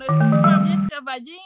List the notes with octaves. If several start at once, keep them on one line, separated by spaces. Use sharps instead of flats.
D#3
A3
F3
G3